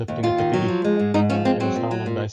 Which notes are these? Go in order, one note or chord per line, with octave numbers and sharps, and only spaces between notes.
D#2
D#2 F4
D#3
F#3
F3
G#3
G#2
G#2 D#4
F3 C#4
G#3 C4
F#3 C4
A#2
F#3
A#2